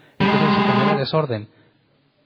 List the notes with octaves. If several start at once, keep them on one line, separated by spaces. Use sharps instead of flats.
G3 G#3